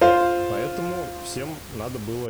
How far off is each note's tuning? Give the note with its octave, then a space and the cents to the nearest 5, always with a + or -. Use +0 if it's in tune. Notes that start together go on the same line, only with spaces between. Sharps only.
F4 +0 C5 +0